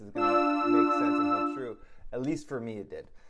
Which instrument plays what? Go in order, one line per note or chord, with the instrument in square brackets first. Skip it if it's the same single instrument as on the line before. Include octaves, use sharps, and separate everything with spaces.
[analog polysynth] D4 F4 E6